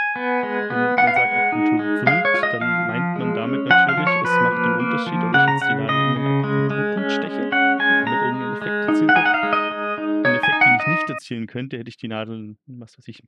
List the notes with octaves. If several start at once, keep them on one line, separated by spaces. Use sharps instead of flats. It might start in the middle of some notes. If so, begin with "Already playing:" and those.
Already playing: G#5
B3
G#3
B3
B3 F#5
F5
F#5
G#3
D#4
G#3
G#3 F5
C#5
F4
D#5
F3 F5
F3
G#3
C#4
F3 F#5
F5
F3
C#5
F3 B4
A#3
A#3
F3
C#3 F#5
A#5
C#3 F#5
C#3 D#5
C#3
G#3
G#3
C#4
G#3
C#4 F#5
G#3 G#5
G#3 A#5
G#3
G#3
D#4
F#5
D#4 G#5
F#5
F5
G#3
D#5
G#3
D#4
D#4 C#5
G#5
D#4
F#5
D#4 D#5